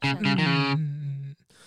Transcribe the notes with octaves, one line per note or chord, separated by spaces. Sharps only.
C#3
C#3
D#3
C#3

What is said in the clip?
嗯嗯嗯嗯。